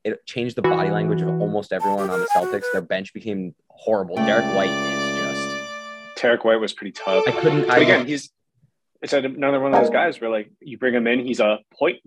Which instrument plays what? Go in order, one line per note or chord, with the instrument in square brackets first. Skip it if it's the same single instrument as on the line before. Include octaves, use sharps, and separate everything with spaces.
[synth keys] E3 F#4
[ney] A5
G4
A#4
G#5
F#4
B4
[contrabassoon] C#2 [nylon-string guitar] A3 G5 [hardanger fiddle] D5 D6
[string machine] A4 A5 D6
F4 F#4 A4
A#4 D#5 E5 C6 D6
[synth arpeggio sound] G#3 A#3 B3 D4 D#4 G#5